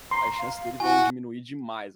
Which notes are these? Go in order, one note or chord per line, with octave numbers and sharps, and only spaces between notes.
A#5 C6
F5
E4 F#4 G#5